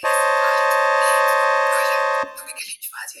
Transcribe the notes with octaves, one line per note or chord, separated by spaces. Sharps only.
C5 C#5 D#5 A5